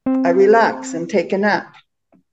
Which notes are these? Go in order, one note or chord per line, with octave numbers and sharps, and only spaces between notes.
C4